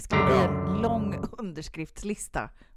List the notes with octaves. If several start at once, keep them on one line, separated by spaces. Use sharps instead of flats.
C#2 F#2 D3 G4 A#5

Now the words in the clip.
skulle bli Ja. en lång underskriftslista.